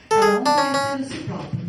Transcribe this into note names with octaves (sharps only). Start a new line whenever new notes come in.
A4
G#4
D4
C#4
C#4